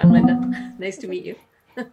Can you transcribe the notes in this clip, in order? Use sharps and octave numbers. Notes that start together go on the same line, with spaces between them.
F3
A#3
F#3
B3